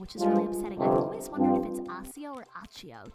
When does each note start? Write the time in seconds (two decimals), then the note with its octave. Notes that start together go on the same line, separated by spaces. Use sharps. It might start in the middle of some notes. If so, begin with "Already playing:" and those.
0.19 G2 F3 G#3
0.78 G1 F2 C3
1.36 G2 F3 C4